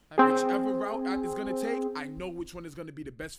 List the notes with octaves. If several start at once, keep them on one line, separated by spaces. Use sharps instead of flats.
C4 G#4